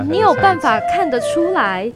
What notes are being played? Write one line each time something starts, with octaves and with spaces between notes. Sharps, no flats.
B4
C5
F5
E5
F5
E5
E5
D5
E5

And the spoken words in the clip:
你你有办法看得出来？